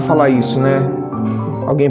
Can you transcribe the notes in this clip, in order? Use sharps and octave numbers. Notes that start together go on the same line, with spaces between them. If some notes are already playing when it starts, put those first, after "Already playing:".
Already playing: C3
D3 F6
A#3
F#3 E6
D3
A2 D6
C#6
A3 B5
A#5